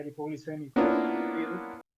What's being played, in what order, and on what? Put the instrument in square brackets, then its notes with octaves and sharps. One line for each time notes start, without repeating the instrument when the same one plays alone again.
[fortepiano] A#3 B3 C#4 D4 E4 F4